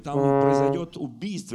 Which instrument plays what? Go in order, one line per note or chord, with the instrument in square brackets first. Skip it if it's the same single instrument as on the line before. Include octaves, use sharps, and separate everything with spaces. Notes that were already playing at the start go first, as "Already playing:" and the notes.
[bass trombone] C#3